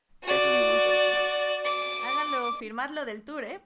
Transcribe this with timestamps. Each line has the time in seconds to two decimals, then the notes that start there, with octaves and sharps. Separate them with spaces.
0.23 F#4 D5
1.65 D6